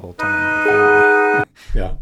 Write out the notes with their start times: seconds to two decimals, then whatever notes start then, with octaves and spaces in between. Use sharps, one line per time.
0.19 D#4 B4 D#5
0.65 G#4 F#5